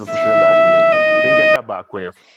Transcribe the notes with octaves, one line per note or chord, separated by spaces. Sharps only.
E5
D#5